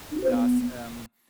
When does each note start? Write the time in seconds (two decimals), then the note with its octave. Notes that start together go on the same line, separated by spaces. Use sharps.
0.11 D4
0.17 F#4
0.23 C5
0.29 B3